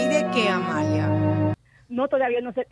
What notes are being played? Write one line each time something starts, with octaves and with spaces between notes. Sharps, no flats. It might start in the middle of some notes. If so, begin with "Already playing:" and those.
Already playing: A#2 F#3 D#5
F#4
G#2 D#3 F#3 D#4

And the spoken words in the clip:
¿Y de qué, Amalia? No, todavía no sé.